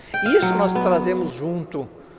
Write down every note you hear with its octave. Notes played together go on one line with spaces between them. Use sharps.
G5
F5
F#3
B3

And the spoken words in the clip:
Isso nós trazemos junto